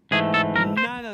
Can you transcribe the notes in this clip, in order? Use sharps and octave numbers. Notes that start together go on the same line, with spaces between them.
G#2 E3 A3 G#4
A4
A#4
C5